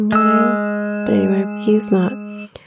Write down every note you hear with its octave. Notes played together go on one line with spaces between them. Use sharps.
G#3 E6